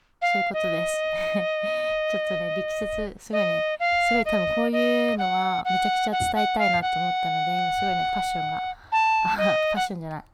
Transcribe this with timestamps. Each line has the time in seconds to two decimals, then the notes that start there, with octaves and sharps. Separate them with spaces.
0.22 F5
0.54 D#5
3.33 D#5
3.80 F5
4.26 D#5
4.73 D#5
5.18 F#5
5.65 F#5
6.12 F#5
6.35 F#5
6.59 F5
6.82 F#5
8.92 A5
9.38 D#5
9.76 F#5